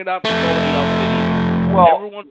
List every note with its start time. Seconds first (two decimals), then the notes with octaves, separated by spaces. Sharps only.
0.25 F2 A3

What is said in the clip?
it up, and nobody else did either. Well, everyone